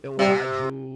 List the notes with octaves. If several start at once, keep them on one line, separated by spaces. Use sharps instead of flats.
C3 G3